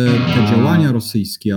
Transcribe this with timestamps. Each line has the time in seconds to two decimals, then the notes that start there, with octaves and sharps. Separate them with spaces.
0.07 C#3
0.14 B2
0.20 E2
0.27 G3
0.33 G#2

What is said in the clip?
te działania rosyjskie,